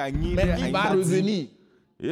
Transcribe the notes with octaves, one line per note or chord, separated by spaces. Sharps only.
D3
F3
F2
F3